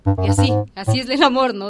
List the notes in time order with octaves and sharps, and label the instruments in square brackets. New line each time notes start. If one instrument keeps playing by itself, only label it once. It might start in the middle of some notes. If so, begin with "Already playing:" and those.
[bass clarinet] G2
F#2
G2
G2
G#2
A2